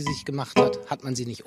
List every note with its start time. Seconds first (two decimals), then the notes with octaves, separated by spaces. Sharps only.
0.07 B5
0.57 G#3 B3 B4